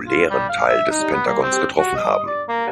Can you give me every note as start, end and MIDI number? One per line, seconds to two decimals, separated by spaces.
0.08 0.25 65
0.30 0.46 55
0.49 0.64 77
0.68 0.90 76
0.91 1.12 63
1.13 1.22 59
1.27 1.42 58
1.43 1.66 60
1.79 1.91 66
1.96 2.21 75
2.27 2.43 74
2.48 2.66 58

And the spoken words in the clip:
leeren Teil des Pentagons getroffen haben.